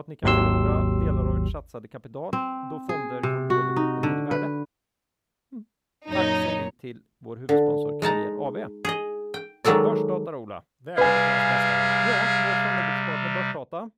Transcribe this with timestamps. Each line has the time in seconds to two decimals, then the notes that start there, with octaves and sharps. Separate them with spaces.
0.24 G#1 D#2 F#3 G4 C6 E6
2.33 C4
2.89 G#4
3.23 C3
3.50 F#4
3.76 D#4
4.03 D3
4.31 B4
6.08 F#2 A#2 D#4 C#5
7.49 D3
8.02 G#3 D#4 A5 A#5
8.85 G#4 D#5
9.34 G5
9.65 D#3 F#3 G#3 A4 D5
10.98 C3 G3 G#4 B4 F5 G#5